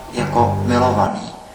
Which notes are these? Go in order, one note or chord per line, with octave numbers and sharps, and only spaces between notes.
G1
G2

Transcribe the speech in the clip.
jako milovaný.